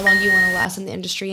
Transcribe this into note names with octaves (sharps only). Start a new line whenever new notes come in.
A#6